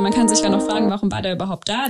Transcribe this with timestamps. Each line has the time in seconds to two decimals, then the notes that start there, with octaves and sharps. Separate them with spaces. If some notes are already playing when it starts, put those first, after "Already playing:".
Already playing: A#4
0.11 D#4
0.28 D#4
0.47 C4
0.74 A#3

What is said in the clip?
Man kann sich ja noch fragen, warum war der überhaupt da?